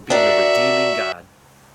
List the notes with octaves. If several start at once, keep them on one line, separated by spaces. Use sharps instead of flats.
D4 F#4 A#4 D5 E5